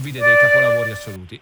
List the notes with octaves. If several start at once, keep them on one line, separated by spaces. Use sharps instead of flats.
D5